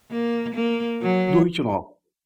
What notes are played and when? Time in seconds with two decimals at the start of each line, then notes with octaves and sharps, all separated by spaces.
0.11 A#3
0.55 A#3
1.02 F#3